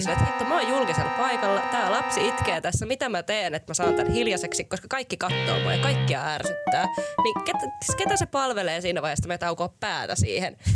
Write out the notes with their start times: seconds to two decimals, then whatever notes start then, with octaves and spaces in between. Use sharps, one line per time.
0.05 B3 C4 G5 A5 A#5
3.83 F4 G#4
5.29 C2 C3 A#4
6.44 D5
6.67 F#5
6.84 A#5
6.98 D5
7.18 B5
7.36 G4
7.54 G#5
7.89 C5
8.06 G5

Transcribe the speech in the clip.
sille, että hitto, mä oon julkisella paikalla, tämä lapsi itkee tässä, mitä mä teen, että mä saan tämän hiljaiseksi, koska kaikki katsoo mua ja kaikkia ärsyttää. Niin ketä, siis ketä se palvelee siinä vaiheessa, että me taukoa päätä siihen?